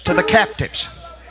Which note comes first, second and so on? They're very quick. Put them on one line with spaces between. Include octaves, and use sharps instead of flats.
G#4 D#4 A4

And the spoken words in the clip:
to the captives